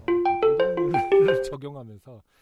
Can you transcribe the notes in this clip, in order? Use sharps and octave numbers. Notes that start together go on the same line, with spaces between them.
F4
G5
A4
C5
F4
G5
G4
C5